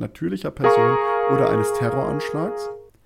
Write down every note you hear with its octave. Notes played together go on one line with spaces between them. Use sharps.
G#4 A#4 F5 A#5 C#6